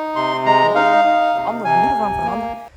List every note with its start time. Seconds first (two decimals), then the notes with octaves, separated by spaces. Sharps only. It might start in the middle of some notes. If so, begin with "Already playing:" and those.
Already playing: D#4
0.16 C3 C6
0.46 G#3 A#5
0.75 D#4 F5
1.05 D#4
1.35 C3
1.64 C3 G#5
1.95 C3
2.24 A#3